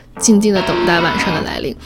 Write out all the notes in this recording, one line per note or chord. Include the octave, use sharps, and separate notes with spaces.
F2
C2 F#4 A#4 C#5 E5
F3 F4
E2 A#3 F#4 E5 B5
F#2 D#4